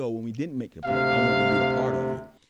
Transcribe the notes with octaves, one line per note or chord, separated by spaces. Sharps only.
D2 C3 F5